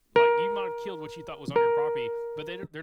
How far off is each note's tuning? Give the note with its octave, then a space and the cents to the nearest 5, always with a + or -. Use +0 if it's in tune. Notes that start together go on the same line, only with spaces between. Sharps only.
A#4 +20
A#4 +10